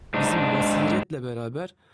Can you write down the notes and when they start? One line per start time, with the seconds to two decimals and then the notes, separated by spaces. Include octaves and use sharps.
0.14 G#2 D4 D#4